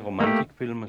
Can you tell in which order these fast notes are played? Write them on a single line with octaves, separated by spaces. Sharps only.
A#3 A3 G4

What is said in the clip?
Romantikfilme